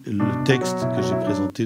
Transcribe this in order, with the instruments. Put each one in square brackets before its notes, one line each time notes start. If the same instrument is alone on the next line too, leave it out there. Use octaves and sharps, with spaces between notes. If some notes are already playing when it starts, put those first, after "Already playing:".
[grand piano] B2 D4
B2
F#4
F#3
B2 E4
F#4
F#3
E4
F#3
D4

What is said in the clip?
le texte que j'ai présenté